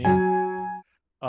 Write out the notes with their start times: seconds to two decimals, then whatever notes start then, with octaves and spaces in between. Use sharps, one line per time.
0.05 F#3 G#5